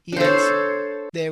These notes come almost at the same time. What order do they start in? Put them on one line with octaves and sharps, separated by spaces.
D4 C5 A4 C#5